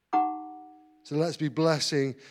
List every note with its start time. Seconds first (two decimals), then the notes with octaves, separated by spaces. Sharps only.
0.13 D#4 G4 F#5 A#5 D6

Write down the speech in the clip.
So let's be blessing